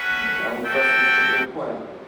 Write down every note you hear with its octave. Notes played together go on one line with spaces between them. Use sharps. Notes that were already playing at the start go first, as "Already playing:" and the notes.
Already playing: A3 C#4 F#4 B4
F#4 A4 E5 G5